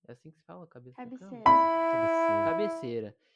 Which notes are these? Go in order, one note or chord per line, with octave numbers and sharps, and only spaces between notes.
E4 B5